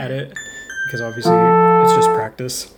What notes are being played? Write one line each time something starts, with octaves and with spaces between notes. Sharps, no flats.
A6
G6
F3 A4